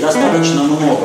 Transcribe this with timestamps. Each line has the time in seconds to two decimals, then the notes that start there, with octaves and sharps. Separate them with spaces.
0.15 B3
0.21 C#4
0.26 G#3
0.32 E3